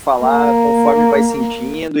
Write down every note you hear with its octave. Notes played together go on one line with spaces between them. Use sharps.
A#3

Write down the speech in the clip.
falar conforme vai sentindo